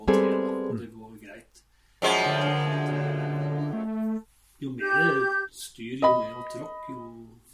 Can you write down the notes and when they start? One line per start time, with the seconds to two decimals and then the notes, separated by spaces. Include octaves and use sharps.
0.08 G3 G#3 B3 C4 G#4 A4
2.02 F#2 F3 G#3
2.26 D3
3.73 A3
4.80 G4 G6
6.02 D#5 B5